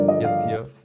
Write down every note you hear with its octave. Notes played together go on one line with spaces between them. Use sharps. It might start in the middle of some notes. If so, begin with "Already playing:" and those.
Already playing: G2 D3 F3 A#4 D5
D#5
F5